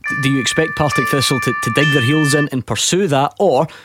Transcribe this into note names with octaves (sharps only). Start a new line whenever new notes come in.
D6 A6 D7
D6 A6 D7
A6 E7 G7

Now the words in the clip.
Do you expect Partick Thistle to, to dig their heels in and pursue that, or